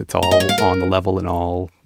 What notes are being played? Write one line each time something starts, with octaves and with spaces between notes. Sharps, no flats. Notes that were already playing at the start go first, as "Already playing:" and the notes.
A#5
D#5
C#5
F5
A#4